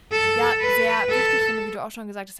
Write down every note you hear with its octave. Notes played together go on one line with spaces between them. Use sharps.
A4
B4
A4